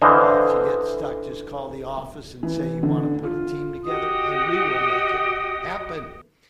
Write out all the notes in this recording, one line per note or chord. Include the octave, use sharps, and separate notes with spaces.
D3 E3 C5 D#5 F5
E3
D3
F4
F#4 G4 D#5 D#6